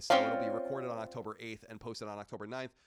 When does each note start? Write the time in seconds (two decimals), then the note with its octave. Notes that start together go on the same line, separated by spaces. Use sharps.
0.10 C4 C#4 F4 D5 F5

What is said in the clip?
So it'll be recorded on October 8th and posted on October 9th.